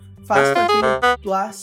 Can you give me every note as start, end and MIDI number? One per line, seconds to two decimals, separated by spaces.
0.35 0.53 49
0.55 0.68 65
0.69 0.79 68
0.82 0.95 48
1.02 1.12 59